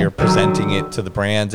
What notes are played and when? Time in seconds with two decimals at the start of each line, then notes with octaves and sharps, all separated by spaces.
0.18 D3 D#3 F#3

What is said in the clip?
you're presenting it to the brands.